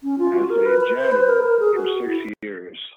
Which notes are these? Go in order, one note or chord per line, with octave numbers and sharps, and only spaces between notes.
C#4
F4
F#4
A#4
B4
B4
C5
B4
A#4
A#4
G#4
F#4
E4